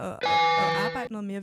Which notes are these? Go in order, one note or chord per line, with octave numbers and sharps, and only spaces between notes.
B4 G#5